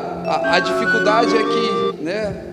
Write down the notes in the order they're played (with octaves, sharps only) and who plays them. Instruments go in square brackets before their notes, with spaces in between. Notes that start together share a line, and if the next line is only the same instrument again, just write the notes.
[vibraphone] E5
[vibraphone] C#4 [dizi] G6
[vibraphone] F#4 [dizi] E6
[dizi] E6
[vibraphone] C#5 [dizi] F#6
[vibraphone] D4 [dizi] D6
[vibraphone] G4 [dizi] C#6
[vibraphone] A#4 [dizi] D6
[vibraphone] G3